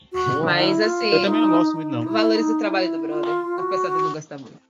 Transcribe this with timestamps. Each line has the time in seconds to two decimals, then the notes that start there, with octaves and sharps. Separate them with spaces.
0.12 F#4
0.58 E4
0.82 F4
1.27 D#4
1.73 D#4
2.04 E4
2.35 D#4
2.66 E4
3.12 F4
3.58 F#4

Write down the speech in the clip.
Mas assim. Eu também não gosto muito, não. Valorizo o trabalho do brother, apesar de eu não gostar muito.